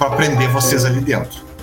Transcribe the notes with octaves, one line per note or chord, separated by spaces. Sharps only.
G#4 A4 C#5 G5 E6
G5 C#6 G#6
F#3 C4